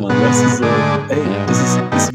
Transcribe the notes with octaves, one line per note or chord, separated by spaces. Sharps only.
G#2 B2 B3 F#5
G#2 D3 A3 G#4 D6
G#2
B2 F#3 D#4
G2 D#3 A3 B3 D#4 G5